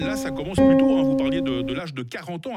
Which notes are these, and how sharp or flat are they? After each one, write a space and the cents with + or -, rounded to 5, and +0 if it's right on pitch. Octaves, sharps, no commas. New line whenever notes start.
C4 +45
C4 +45